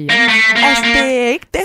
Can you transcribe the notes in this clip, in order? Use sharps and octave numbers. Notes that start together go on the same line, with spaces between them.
A#3
A3
A#3
A#3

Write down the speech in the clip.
Ja, ja. Altså, det er ikke det.